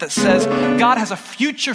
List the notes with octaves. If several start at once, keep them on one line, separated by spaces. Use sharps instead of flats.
C#3 G#3 B3
A3 C#4
A3 C#4
B3 D4
B3 D4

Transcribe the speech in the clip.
that says, God has a future